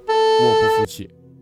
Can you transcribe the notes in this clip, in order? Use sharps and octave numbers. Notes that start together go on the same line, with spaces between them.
A4